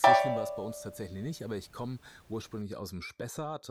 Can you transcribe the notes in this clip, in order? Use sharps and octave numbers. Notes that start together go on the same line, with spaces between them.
C#5 D5 E5 G5 B5